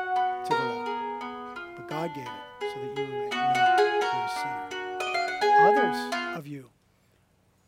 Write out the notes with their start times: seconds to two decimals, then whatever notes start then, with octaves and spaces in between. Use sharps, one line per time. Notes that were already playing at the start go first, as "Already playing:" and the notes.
Already playing: F#4 F#5
0.16 B3
0.51 B3 A#4 A#5
0.86 G#4
1.21 B3
1.56 F4
1.91 D4
2.26 B3
2.61 G#4
2.96 G#4
3.31 B3 F#4 F#5
3.55 F#4 F#5
3.66 F4
3.78 G#4 G#5
4.01 F#4 A#4 A#5
4.36 D4
4.71 F#4
5.00 D#5
5.07 D4
5.14 F5
5.28 F#5
5.41 B3 G#4 G#5
5.77 B3
6.12 B3 F4 F5